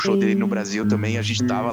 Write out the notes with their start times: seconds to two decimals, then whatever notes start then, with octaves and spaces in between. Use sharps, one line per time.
0.05 G3
0.83 G#2
1.40 B2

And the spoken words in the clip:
show dele no Brasil também, a gente tava